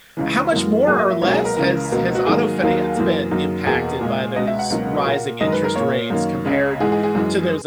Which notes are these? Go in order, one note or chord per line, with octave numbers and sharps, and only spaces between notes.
C#2 C#3 E3
F#2 E3 A#3
G#2 F#3 A#3 G#4
D#5
E5
C#2 B2 F#3 A#3 C#5
G#4
A#4
C#2 C#3 E3 A#4
C#2 B2 A#3
F#4
G#2 D#3 F#3 A#3 G#4
D#2 D#3 F#3 A#3
F#2 E3 A#3
F#2 D#3 F#3 A#3
E2 B2 A#3 G#4
A#2 G#3
C#2 B2 G#3 D#5
E5
F#5
C#2 B2 F#3 A#3
A#2 A#3
F#2 D#3 G#3 D#5
A#4
B4
A#4
A#2 A#3 C#5
F#2 D#3 A#3
C#2 C#3 G#3
G#2 E3 G#3 G#4
G#4
G#4
F#2 E3 G#3